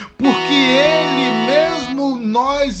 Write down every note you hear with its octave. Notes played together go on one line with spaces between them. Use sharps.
E3 B3 F#4 A#5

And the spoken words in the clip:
porque Ele, mesmo nós